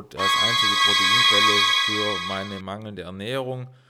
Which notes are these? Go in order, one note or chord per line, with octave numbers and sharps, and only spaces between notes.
C6 C#6 D#6 G#6 B6 C#7